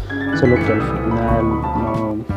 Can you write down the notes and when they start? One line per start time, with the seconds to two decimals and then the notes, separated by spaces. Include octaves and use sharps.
0.10 C#3 G#6
0.21 A6
0.33 E3 F#6
0.45 B6
0.56 A2 C#7
0.68 E6
0.80 E3 D#6
0.96 D#6
1.04 A2
1.11 B5
1.28 B2 C#6
1.40 C#6
1.51 F#3 B5
1.63 A5
1.75 B2 B5
1.87 C#6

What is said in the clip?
solo que al final no